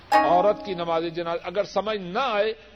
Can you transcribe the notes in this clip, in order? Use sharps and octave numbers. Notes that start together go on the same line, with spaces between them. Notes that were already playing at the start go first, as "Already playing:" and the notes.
C#4 D#4 G#5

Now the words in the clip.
عورت کی نماز جنازہ، اگر سمجھ نہ آئے